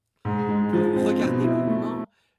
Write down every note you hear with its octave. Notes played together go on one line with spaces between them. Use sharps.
G#2
G#3
F3
C4
B2
E4
A3